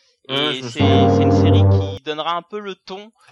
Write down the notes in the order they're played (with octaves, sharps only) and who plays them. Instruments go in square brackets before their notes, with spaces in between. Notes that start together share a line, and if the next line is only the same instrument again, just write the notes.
[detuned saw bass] G2 [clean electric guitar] C#3 A#3 C4